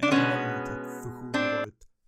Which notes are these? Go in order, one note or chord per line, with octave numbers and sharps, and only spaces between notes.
D4
B2 G#3 B3 C#4
C4 D4